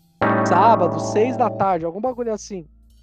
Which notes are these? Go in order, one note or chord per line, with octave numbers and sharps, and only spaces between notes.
A2 G3 A3 C#4 D#4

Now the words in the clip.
sábado, seis da tarde, algum bagulho assim.